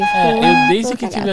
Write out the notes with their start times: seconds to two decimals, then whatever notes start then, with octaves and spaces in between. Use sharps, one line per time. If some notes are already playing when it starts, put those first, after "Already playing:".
Already playing: G#5
0.43 G#5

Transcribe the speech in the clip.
Eu, fico, É, eu desde que tive cagada.